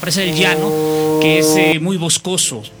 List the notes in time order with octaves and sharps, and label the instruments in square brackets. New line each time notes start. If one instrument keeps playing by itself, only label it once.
[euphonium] D#3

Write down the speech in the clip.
presa del llano, que es eh, muy boscoso.